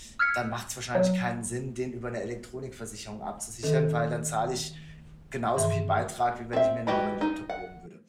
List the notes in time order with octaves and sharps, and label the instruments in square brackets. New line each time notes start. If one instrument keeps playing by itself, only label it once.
[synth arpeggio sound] E6 F6 G#6 B6 C#7
F#3
[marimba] D#3 C#4 A4
G2 D#3 E3 G#4 E5 C6
[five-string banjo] C4 E5
E3 F#4 G4 D#5 B5
D#4
F#5